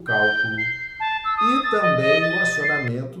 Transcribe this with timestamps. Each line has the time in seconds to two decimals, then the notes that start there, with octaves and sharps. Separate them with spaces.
0.07 G6
0.58 C7
1.00 A5
1.24 E6
1.37 D#6
1.64 A6
1.81 D#5
2.01 D#5
2.22 A6
2.64 C7